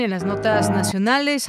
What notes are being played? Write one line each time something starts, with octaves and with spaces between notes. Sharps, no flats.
G#1 G4
G#2 F3 G#3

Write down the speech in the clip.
en las notas nacionales,